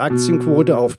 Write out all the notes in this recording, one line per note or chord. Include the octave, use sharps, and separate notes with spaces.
B2